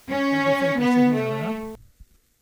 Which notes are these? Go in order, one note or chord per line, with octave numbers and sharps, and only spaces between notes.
C#4
B3
A3